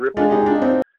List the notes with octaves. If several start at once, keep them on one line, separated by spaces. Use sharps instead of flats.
G#3 D4 F4
D#4 G4
D4 F4
C4 D#4